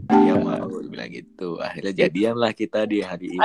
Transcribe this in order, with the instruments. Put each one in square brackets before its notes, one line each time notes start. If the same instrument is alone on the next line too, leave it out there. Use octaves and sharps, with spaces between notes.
[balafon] A3 B3 D4 G4 G5 A5